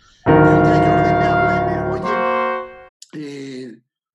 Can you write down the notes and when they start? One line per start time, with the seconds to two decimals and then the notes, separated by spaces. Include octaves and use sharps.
0.26 D1 D#3 A#4 F5
2.03 A#3 F#4 C5